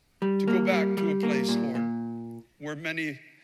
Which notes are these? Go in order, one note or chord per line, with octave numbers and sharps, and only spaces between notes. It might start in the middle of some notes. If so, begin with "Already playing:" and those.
G3
A#3
G3
G3
A#3
A#2
A#2